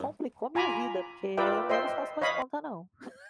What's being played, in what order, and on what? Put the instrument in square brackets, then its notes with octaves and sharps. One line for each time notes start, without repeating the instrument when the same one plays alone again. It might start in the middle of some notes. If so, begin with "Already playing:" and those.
[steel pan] F4 G#5 A#5 B5 D6
F4 A#4 B4 D5 E5 G5
C5 D#5 E5 G5 C6
C#5 D#5 F5 B5 D#6